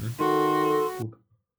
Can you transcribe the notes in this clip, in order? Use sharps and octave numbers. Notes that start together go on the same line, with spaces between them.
D#3 F#4 A4 C6